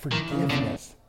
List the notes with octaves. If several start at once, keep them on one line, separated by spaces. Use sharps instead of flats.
D#3 E3
C#3
E2 D3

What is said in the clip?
forgiveness